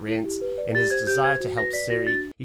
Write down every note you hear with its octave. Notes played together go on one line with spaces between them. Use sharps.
E4
G4
B4
D5
G4 A6
C5 G#6
G4 G6
C5 G#6
F#4
B4 A#6
D5 B6
F#4 A#6
D4 A6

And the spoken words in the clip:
Rience. In his desire to help Ciri, he